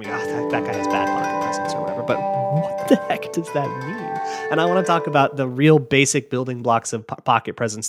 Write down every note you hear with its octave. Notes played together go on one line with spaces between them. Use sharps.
G2 A4
E3
G2
G3 B4
C5
G3
C5
E3
B4
G3 C5
E2
E2
G3
E2
G3
B2 C5
A3
A3
B2 B4
C5
A3
A4
A3
G4
A3 F#4
A3 A4
E3 D5
C5
B4